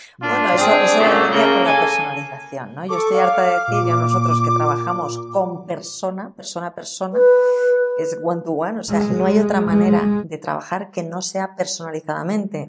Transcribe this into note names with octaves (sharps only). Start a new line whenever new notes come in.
D4 F4
C4 D4 G#4
A#2 C#3 F#3 A3
C#3 A#3
A4 G#5
A4 C#6 D6
F5
A#2
B4
G#3
G#3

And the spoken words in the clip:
la bueno, eso, eso va en línea con la personalización, ¿no? Yo estoy harta de decir, ya nosotros que trabajamos con persona, persona a persona, es one to one, o sea, sí. no hay otra manera de trabajar que no sea personalizadamente.